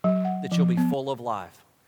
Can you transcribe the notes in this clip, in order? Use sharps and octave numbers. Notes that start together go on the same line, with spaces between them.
F#3
F#5
F3
B3